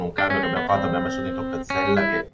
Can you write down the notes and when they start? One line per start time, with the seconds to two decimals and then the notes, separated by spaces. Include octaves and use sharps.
0.18 D4
0.30 C#4
0.43 C4
0.56 B3
0.69 C4
1.70 C#4
1.97 E4